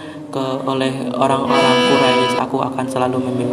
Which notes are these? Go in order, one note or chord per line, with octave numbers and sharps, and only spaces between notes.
B3 E4